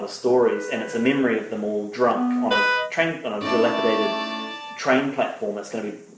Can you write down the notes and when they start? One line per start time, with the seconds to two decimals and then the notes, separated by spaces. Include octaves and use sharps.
0.41 B4
2.16 B3
2.51 B4 D#5
3.41 A3 C#4 D#4 E4 D5 A5 C#6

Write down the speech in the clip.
of the stories, and it's a memory of them all drunk on a train on a dilapidated train platform that's going to be